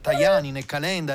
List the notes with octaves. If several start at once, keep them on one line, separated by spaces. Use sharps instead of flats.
D#5
F5
D5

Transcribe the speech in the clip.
Tajani né Calenda